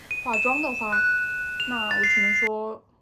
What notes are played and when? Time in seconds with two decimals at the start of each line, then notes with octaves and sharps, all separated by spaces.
0.11 D#7
0.34 E7
0.92 F#6
1.60 F7
1.91 A6
2.03 C7